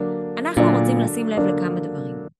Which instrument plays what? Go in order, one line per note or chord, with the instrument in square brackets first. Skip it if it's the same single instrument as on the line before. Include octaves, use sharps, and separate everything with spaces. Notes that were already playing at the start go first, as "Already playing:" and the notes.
Already playing: [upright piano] D3 F#3 A#3 D4
[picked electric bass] A#2 [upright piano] D3 F#3 A#3 D4
[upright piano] D3 F#3 A#3 D4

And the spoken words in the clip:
אנחנו רוצים לשים לב לכמה דברים.